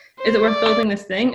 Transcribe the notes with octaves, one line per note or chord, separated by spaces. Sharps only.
C5
D5